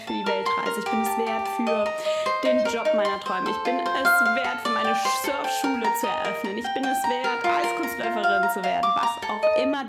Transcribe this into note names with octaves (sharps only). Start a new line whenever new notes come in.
A5
A#4
C6
A#4
G4
A5
G4
A5
D#5
A#5
D#5
C5
D#4
A#4
D#4
C6
C5
A4
F4
C5
F5
F5
A4
D5
G5
C5
A4
G5
A#4
A#5
D#5
A#4
A#5
G5
G5
A#5
A#4
F4
A#4
A#5
F4
F5
A#5
F5
D6
A#5
A4
D#5